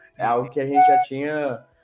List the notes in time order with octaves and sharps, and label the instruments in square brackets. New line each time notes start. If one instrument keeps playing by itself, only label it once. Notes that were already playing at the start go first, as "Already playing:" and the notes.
[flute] F#5